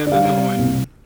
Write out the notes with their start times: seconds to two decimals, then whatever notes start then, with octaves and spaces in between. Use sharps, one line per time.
0.07 D5
0.12 G3 F5
0.59 C2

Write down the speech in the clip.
hablando como en,